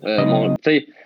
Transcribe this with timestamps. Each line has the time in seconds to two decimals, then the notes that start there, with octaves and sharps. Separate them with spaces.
0.18 C#3 F#3 B3 D#5